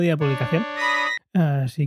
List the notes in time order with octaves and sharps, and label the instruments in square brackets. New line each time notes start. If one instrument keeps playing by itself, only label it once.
[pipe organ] D4 C#5
[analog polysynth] B5 D#6 [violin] A#6 B6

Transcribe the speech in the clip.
día de publicación. Así